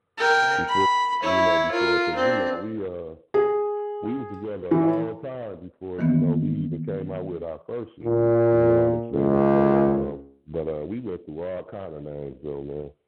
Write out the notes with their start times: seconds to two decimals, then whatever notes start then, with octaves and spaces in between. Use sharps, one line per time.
0.17 A#4 G5
0.68 B5
1.23 E4 C#5
1.71 F4 A#4
2.15 C4 D4
3.34 G#4
4.71 E3
5.99 D#3 E3 A#3 B3
8.04 A#2
9.12 C#2